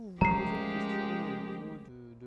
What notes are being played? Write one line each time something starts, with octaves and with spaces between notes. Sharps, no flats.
F3 G#3 A3 C#4 G4 A#4 A#5 C7